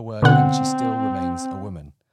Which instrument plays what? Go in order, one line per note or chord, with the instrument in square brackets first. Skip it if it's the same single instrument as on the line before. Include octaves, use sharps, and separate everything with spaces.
[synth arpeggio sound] B2 D3 F#5 [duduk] C4